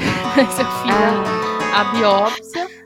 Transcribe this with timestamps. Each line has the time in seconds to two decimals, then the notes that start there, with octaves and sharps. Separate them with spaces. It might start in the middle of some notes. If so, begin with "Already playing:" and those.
0.07 F#3
0.24 B3 F#4
0.40 F#3
0.57 B3 F#4
0.75 B2
0.91 A3 D#4 A4
1.09 B2
1.25 A3 D#4 A4
1.42 B3
1.60 D#4 G#4 C#5
1.77 B3
1.94 D#4 G#4 C#5
2.11 B3